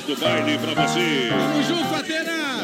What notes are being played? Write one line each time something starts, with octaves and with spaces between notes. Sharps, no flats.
A#2 G3 C4 D#5
D#3 A#3 F5
D3 A3 C4
C3 F3 G5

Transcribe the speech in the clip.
do baile para você. Tamo junto, Atenas!